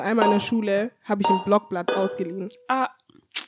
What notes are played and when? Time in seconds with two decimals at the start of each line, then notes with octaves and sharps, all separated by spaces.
0.22 A#5
1.24 A#5
1.88 B4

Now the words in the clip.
einmal in der Schule habe ich ein Blockblatt ausgeliehen. Ah,